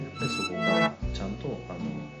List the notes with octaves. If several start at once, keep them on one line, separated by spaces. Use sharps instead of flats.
E6
E3 A3 E5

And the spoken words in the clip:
ぱりそこからちゃんとあの